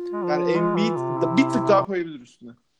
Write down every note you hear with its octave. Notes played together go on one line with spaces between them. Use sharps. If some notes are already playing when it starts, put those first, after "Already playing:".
Already playing: F4
G#3
F3
G#3
E3
C3
E4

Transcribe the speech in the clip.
Yani Embiid bir tık daha koyabilir üstüne.